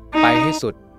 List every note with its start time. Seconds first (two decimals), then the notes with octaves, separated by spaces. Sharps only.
0.13 D#4